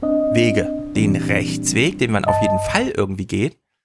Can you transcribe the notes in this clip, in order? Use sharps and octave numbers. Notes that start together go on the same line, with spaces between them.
C4 D4 D#5
A#2 E3 G3 C4 D4
G2 D#5 A5